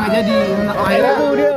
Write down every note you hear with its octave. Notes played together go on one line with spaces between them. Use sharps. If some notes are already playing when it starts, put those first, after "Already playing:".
E5
D#5
C#5
D#5
D#5
C#5
D#5
C#5
B4
G#4
A#4
G#4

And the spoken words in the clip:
nggak jadi. Nah, Akhirnya akhirnya tuh dia